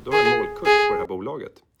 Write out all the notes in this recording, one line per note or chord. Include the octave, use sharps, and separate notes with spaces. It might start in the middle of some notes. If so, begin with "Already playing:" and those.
G#4
G#4